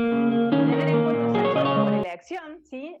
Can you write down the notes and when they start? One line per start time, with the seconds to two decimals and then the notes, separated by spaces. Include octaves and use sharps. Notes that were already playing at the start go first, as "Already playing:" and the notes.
Already playing: A#3
0.12 C#3
0.32 A#3
0.52 D#3 C#4
0.72 D#3 A#4
0.93 A#3
1.14 A#2
1.34 F#3 G#4
1.45 C#5
1.56 C#3 D#5
1.65 C#5
1.76 G#3